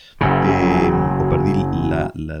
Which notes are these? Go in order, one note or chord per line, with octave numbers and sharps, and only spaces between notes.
F#1 F#2 C#3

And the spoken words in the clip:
Em, o perdí la,